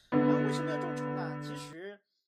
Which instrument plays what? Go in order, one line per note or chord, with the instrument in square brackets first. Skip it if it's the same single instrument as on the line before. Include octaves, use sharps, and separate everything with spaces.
[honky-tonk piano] D3 B3